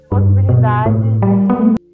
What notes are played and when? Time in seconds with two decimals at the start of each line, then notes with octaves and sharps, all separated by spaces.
0.12 G2
0.49 B2
0.86 A2
1.22 G3
1.50 B3
1.60 A3